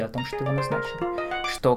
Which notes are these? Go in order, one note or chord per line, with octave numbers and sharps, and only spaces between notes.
A#5
G#4
D5
C5
A#4
A#5
F4
D#5
F#5
D6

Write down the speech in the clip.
о том, что его назначили? Что